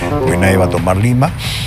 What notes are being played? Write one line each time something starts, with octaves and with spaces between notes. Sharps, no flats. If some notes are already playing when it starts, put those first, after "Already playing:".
F2
D3
C3
F2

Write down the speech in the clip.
porque nadie va a tomar Lima.